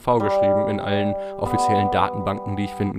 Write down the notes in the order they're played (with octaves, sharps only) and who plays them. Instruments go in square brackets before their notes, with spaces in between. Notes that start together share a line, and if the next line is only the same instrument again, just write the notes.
[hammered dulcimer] G3
B3